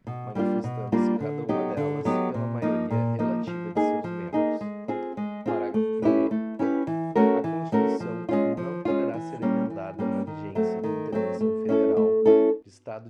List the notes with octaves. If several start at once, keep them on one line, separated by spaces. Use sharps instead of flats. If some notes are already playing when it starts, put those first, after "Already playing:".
B2
G3 A#3 D4 F4
B2
G3 A#3 D4 F4
D3
F#3 B3 D#4 G4
D3
F#3 B3 D#4 G4
A#2
F3 A#3 D#4
A#2
F3 A#3 D#4
F3
A#3 D#4 G#4
F3
A#3 D#4 G#4
G#3
C4 F4 G#4
G#3
C4 F4 G#4
A3
C#4 E4 G4 B4
A3
C#4 E4 G4 B4
E3
A3 C#4 F#4 A#4
E3
A3 C#4 F#4 A#4
F3
G#3 C#4 F4
F3
G#3 C#4 F4
E3
G3 A#3 C#4
E3
G3 A#3 C#4
D#3
F#3 A3 C4
D#3
F#3 A3 C4
A3
C#4 E4 A4
A3
C#4 E4 A4